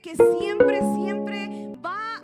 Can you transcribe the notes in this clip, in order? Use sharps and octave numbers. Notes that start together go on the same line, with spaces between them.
F4 A#4
G#4
C#4 B4
G#3